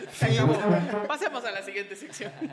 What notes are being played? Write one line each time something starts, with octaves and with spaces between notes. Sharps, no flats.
C3
C3
D#3
G#3
F3
G#3